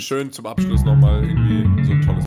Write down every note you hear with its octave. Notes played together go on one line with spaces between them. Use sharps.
F#3
C2
C#3
C2
E3
A#2
A3
F#2
C#3
D3
F1